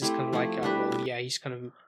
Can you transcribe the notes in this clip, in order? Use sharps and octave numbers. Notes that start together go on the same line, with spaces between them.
A3 C4 E4 G4
F3 A3 E4
G3 D4 G4 B4